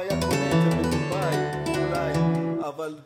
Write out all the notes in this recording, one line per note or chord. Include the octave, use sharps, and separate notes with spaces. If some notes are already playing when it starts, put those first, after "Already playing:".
E2 C#5
B4
C#3 A4 C#5
E3
E2
B4
D3 A4 C#5
D3
B4
D2 F#4 A4
D2
E4
D2 D4 F#4
C#3
E3
D2